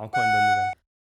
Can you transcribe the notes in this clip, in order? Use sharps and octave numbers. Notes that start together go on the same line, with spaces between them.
F#5